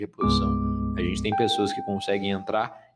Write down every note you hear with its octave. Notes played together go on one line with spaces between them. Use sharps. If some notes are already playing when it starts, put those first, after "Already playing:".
C2 G2 G#3 B3 D6
G5